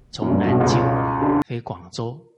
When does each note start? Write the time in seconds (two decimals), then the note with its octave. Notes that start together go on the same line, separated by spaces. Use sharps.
0.22 F#2
0.30 G2
0.45 B1 B2
0.60 C#2 C#3
1.21 D3